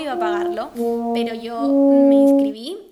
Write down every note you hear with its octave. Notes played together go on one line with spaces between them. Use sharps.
F4
A#3
C#4